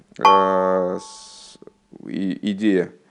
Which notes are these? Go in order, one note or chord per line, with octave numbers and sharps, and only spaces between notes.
A5 C#6